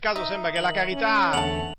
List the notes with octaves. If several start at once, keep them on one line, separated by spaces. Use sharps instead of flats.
D#4 E5 A#5
D#3 F#7
C#4
E2 D3 A3 F#5 A5 F7 F#7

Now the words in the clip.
caso sembra che la carità